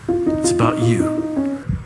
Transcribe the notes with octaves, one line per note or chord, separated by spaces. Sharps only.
F4
D#4
F4
D#4
F4
D#4
D#4
C#4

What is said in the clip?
it's about you.